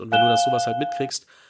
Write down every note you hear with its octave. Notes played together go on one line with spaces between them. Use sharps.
F5 G#5 F#6 E7 G7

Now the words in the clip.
Und wenn du das sowas halt mitkriegst,